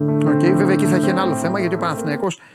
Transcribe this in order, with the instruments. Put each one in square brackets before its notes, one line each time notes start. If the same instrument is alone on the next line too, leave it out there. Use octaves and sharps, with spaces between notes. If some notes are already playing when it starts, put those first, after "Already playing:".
Already playing: [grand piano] A2 [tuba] D3
[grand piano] A3
C4
A2
A2
A3
C4
A2
A2
A3
C4
A#3